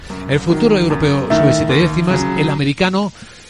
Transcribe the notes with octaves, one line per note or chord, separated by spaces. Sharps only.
F#2
D#3 F#3
F#2
D#3 A3 E4
D#2
C#3 F#3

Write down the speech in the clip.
El futuro europeo sube siete décimas, el americano